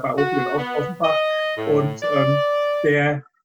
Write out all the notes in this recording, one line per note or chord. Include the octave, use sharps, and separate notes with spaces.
F#4
B3
D#5
A2
D5